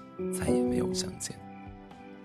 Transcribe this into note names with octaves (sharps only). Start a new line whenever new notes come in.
F#3
B3 F#4 B4
F#3